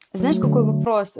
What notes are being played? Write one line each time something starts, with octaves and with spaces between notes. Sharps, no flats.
F#3
A3
D3